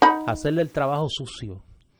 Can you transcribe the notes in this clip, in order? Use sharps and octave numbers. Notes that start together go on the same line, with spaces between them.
D#4 F#5 B5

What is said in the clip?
a hacerle el trabajo sucio